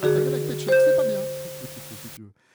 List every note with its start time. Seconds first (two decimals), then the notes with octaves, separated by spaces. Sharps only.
0.03 D3 F#4 G#4
0.69 C5 G6